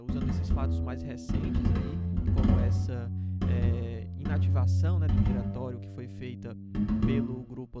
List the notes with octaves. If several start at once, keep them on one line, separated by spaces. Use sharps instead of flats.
E2
E2
F2
E2
E2
F2
E2
E2
F2
F2
E2
F#2
F#2
F2
F#2
F#2
F2
F2
F#2
G2
G#2
G2
G#2
A2
A#2